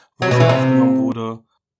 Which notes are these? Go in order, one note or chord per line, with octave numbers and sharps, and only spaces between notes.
F#3
B2
E3
C3